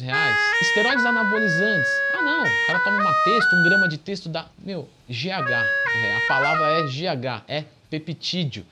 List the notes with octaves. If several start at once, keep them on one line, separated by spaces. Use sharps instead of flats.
G#4
A#4
C#5
B4
C#5
B4
A#4
B4
D#5
F#5
D#5
C#5
A#4
B4
F5
D#5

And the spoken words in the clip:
reais. Esteroides anabolizantes, ah não, o cara toma uma texto, um grama de texto dá, meu, GH, é, a palavra é GH, é peptídeo.